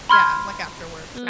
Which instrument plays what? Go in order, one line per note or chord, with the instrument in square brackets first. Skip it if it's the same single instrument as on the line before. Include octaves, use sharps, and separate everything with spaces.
[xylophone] B5 C6 F6 G#6